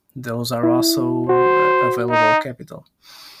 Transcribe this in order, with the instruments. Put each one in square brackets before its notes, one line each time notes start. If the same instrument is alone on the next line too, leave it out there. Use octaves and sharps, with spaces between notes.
[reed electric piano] E4
[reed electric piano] F#4 [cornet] C5
[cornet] D#4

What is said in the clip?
those are also uh, available capital.